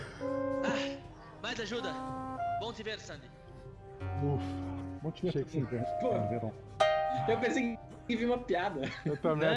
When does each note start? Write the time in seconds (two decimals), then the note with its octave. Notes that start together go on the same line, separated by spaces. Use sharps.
0.21 C#4 C5
1.76 C4
2.38 F5
4.00 F#2
5.78 D#5 F5
6.80 D#5 F5 G5 D#6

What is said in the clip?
Ah, mais ajuda. Bom te ver, Sandy. Ufa. Vou te ver Pô. Verão. Eu pensei que vi uma piada. Eu também Né?